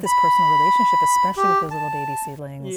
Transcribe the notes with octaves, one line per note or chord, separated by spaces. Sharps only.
B5
G4
A5